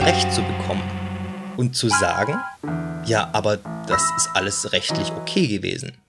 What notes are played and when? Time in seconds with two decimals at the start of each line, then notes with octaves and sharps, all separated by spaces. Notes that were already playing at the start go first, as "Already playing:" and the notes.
0.01 F#2 F#3 G3 F#4 G4 C5 F5
1.90 G5 G#5 B5 C6 F6 G#6
2.63 E2 D3
3.65 A1
3.91 B5 E6 A#6
4.89 E3 F#3 D#5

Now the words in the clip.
Recht zu bekommen und zu sagen, ja, aber das ist alles rechtlich okay gewesen.